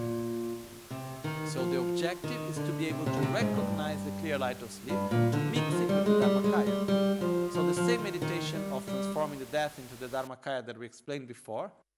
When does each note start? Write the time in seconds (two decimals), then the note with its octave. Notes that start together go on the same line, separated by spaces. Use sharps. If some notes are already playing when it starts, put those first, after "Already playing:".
Already playing: A#2
0.90 C3
1.24 D#3
1.57 F3
2.24 D#3
2.56 D3
2.90 C3
3.06 C3
3.17 D3
3.23 C3
3.40 G#2
3.56 G2
4.89 G2
5.11 A#2
5.33 D3
5.56 D#3
5.72 F3
5.89 G3
6.06 G#3
6.22 G3
6.44 G#3
6.66 G3
6.88 G3
7.21 F3
7.55 F3
7.76 F3
7.98 D#3
8.22 D#3
8.54 G3
8.87 G3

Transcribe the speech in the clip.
Okay? So the objective is to be able to recognize the clear light of sleep and to mix it with the Dharmakaya. So the same meditation of transforming the death into the Dharmakaya that we explained before,